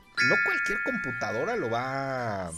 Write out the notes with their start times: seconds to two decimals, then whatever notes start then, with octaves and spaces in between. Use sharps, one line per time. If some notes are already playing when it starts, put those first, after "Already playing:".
0.18 F6 G#6 A6 B6 C#7 D#7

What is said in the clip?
no cualquier computadora lo va...